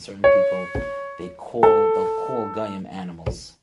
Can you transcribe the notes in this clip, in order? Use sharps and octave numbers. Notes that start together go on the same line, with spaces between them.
C#5
A4